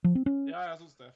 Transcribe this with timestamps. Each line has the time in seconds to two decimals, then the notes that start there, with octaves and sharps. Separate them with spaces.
0.04 F3
0.15 C4
0.26 C#4